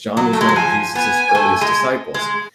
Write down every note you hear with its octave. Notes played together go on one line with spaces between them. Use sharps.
F#3
A3
G#3
F#3
F3 G#5
B3 G#5
A3
G#3
G#3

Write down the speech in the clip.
John was one of Jesus's earliest disciples,